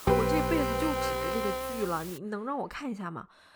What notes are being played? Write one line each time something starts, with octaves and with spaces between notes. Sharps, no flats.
B1 C4 G4 B4